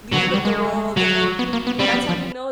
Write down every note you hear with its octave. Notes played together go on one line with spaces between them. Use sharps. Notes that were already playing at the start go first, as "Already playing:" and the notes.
D3 F#3
G3
G#3
F#3
B3
A#3
B3
G3 C4
B3
F3